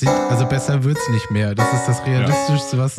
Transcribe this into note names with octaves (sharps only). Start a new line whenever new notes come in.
E3 G3 B3 C4 D4 E4
A#4 B4
C#4 F#4 A#4 B4 D5
C#4 G#4 C#5 A5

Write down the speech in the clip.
sieht, also besser wird's nicht mehr. Das ist das realistischste, was